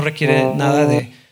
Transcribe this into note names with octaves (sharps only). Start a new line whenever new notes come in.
C3
D3